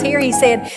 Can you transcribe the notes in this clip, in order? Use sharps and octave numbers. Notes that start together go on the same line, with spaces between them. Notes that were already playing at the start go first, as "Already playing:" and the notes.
Already playing: G#2 E3 G#3 C4 F#5
G#5
G5